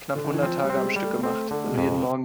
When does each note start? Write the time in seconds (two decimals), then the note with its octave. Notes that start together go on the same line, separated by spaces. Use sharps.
0.15 D3
0.25 D#3
0.33 E3
0.42 F3 C4
0.63 G3
0.70 C4
0.75 G3
0.83 G#3
0.96 G3
1.04 A3
1.23 A3 C4
1.51 D3 A3
1.64 G#3
1.78 F2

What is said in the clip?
knapp 100 Tage am Stück gemacht. Also mhm. jeden Morgen,